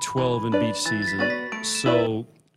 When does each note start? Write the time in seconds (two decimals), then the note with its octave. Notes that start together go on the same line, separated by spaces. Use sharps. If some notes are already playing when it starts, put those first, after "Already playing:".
Already playing: B5
0.18 E3
0.52 D4 B4 D5
0.85 E3 A6
1.02 A6
1.08 B6
1.19 B3 F#4 B4 D5 A6
1.30 B6
1.52 A3 D7
1.75 E7
1.86 E4 B4 D5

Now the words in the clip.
12 in beach season. So